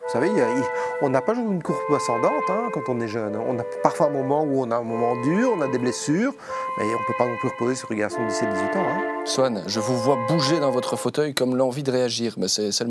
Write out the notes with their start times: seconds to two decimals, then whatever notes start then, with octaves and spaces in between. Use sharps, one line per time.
0.01 B4 E5 A5
1.63 A4 C5 G#5
3.25 G#4 B4 D5
4.87 A4 C5 G#5 B5
6.48 C5 G#5 B5
8.09 D4 F4 A4 E5
9.71 C5 G#5 B5